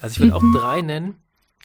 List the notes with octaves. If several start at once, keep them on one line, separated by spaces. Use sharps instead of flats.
F2
C#6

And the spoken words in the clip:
Also ich würde mhm. auch drei nennen.